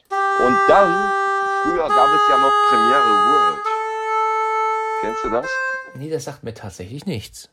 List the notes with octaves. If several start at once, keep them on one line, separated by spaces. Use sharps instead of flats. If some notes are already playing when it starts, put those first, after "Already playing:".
G4
G#4
A4
C5